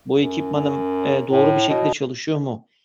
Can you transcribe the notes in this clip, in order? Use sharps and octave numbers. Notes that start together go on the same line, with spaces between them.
F#2
F#2
A2
B2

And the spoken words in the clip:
Bu ekipmanım e, doğru bir şekilde çalışıyor mu?